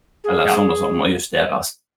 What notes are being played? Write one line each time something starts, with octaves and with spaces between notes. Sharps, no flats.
G#4